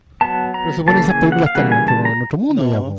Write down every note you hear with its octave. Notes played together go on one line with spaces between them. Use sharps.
F#3 B3 A5
A#5
C#3 E3 G3 A#3 A5
G#5
F#5
F5
C#3 E3 G3 A#3 F#5
G#5
A5
A#5